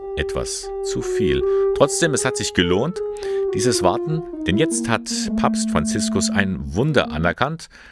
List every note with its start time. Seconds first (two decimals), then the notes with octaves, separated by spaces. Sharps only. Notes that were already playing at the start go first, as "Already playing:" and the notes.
Already playing: G4
0.63 G4
1.01 F#4
1.41 G4
1.74 G#4
1.80 G4
2.19 G#4
2.58 A4
2.96 G#4
3.22 G4
3.48 F#4
3.74 F4
3.94 F4
4.08 F#4
4.13 F4
4.33 D#4
4.52 E4
4.71 A#3
5.10 A#3
5.25 G#3
5.30 A3
6.86 A#3
7.05 A#3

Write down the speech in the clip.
etwas zu viel. Trotzdem, es hat sich gelohnt, dieses Warten, denn jetzt hat Papst Franziskus ein Wunder anerkannt,